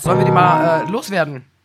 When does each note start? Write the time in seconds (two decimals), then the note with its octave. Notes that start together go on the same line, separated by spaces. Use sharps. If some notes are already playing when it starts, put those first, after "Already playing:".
0.05 B2 D#3
0.40 D#4